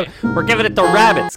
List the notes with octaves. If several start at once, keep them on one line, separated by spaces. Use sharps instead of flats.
C2 G#2 A#4
F3 F#4 G#4 A4 B4 F5 A5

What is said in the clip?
it to we're giving it to rabbits.